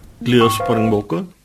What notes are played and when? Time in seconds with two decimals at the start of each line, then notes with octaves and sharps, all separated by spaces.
0.21 A#3
0.41 G#2 G5 C#6
0.60 B4 C5 F5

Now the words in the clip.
kleurspringbokke.